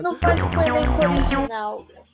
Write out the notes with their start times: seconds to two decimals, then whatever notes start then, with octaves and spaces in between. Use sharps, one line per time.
0.22 E2
0.37 F#2
0.52 F2
0.66 B3
0.83 B1
1.01 F3
1.17 E1
1.31 C#4